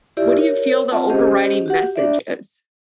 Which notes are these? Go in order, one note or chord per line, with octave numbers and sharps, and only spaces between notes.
E4 F4 G4 D5 E5
A#4 C#5
C4 F4 E5 F#5 A5
C#4 G4 G#4 C5 D#5
F#4 G4 F#5
D4 D5 E5